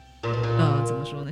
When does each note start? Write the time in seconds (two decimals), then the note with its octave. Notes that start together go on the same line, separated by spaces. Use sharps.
0.23 A#2
0.33 B2
0.43 A#2